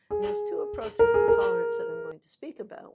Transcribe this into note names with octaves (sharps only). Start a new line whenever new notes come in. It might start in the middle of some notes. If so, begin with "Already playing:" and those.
G#4
A#4
G#4
A#4